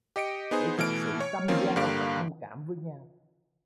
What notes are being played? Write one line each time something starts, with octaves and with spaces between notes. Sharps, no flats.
G4 D#5 C#7 D7
B3 D#4 G#4 C5
B2 E3 A3 F6 D7
C#5
D#3 F3 A#3 C4 C#4 F4
G2 D3 G3 A#3 F5 D7